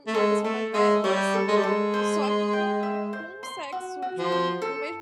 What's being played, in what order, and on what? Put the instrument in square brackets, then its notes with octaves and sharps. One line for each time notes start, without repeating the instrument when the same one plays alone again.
[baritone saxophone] A3
[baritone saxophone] G#3 [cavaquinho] A4
[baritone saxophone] A3 [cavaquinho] A4
[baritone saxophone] G#3 [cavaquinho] E5
[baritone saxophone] G3 [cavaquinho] C#5
[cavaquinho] A4
[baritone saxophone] G#3
G3
[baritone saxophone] G#3 [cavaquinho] A4
[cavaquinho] C5
C6
G5
E5
C5
C6
F#4
F#4
[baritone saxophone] F3
[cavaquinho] C5
A4